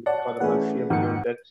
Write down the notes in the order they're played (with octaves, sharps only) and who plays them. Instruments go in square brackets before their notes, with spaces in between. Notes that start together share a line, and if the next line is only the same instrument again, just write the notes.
[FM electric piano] C#5 D5 A5 [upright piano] F#5
[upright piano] E3 A3 C#4 [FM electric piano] G#4 B4 F#5
[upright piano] F2 G#2 D#3 [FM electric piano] F#5 C#7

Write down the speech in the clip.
mit gerade mal 4 Millionen Dead